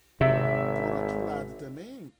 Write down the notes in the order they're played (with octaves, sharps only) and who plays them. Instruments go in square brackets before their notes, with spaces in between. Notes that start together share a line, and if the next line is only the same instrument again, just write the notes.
[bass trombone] G#1 [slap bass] C3 [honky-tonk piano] E5